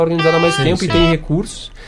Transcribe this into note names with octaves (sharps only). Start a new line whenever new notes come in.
G4
E4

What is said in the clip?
organizada há mais Sim, tempo e sim. tem recursos.